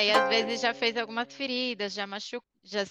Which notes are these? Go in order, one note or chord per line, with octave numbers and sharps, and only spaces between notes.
C#3 C5 G5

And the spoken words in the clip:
É, e às vezes já fez algumas feridas, já machucou, já